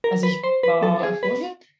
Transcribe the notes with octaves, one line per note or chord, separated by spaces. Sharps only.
A#4
B4
C5
B4
A4
G#4
B4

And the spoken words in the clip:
Also ich war ja vorher.